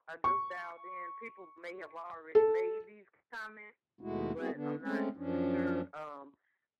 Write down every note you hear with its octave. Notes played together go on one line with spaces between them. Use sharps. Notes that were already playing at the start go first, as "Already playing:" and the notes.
C#6
A4
D#2 B2 G#3 A3 E4 F#4
G3 B3 C4 E4 F#4 G#4
D3 B3 D4
G#3 A3 C4 C#4
F#2 F3 C#4 D4